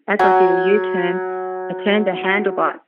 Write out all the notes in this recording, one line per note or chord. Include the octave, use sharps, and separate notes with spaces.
F#3 G#5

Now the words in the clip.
As I did a U-turn, I turned the handlebar